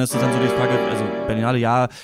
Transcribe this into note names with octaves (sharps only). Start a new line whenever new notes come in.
F#3 G3 A#3 C#4 E4 D5